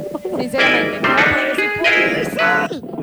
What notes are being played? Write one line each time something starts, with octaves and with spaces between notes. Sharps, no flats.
G#1 A#3 E4 D5 D#5 G#5
C3 D#3 G3 A3 C4 C5
A#3 D4 D#4 F#4 B4
G#4
E4 F4 G#4 A#4 B4 D#5
D3 F#3 B4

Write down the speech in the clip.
Sinceramente, te estaba por decir, ponle sol.